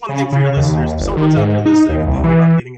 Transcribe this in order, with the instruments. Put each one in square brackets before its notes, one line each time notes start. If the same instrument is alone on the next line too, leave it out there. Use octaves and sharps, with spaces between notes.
[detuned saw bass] C#3
C#3
D#2
G1
D#3
G#2
D#4
D#2
C2
E3